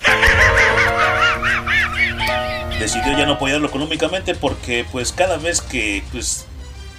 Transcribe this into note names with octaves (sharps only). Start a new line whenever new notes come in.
A2 A4 C5
A#4 C#5
C5 D#5
A#4 C#5
A4 C5
A2 A#4 C#5
C#5 F5
D#5 F#5
A#2
A#2
A5
D#5 F#5
A#2
F#5
A5
D#5 F#5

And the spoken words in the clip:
Decidió ya no apoyarlo económicamente porque pues cada vez que pues